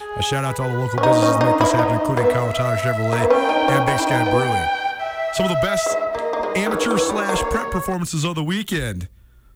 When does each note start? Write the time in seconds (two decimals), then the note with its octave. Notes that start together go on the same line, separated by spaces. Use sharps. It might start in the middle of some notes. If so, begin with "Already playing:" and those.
Already playing: G#4
0.47 B4
0.98 C#4
1.03 D#4 D#5
1.22 C#4
1.41 D#4
1.61 E4
1.79 D#4
2.17 B3 E5
3.13 A#3
3.22 B3
3.30 C#4 G5
3.49 D#4
3.68 C#4
3.88 E4 G5
3.99 E4
4.07 D#4
4.26 B3
5.01 E5
5.86 G#3
6.15 A#3 D#5
6.33 A#3
6.43 G#3
6.66 D#3
6.71 E3 C#5
6.91 E3
7.10 G3
7.29 A#3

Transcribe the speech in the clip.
a shout out to all the local businesses that make this happen, including Carl Tyler Chevrolet and Big Sky Brewing. Some of the best amateur slash prep performances of the weekend.